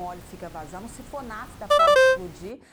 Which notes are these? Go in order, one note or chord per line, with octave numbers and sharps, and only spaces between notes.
D5
E5
D5
C5